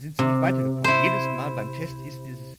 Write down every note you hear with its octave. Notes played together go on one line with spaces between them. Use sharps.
C3
E4 C5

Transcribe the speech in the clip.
sind sie nicht weitergekommen. Jedes Mal beim Test ist dieses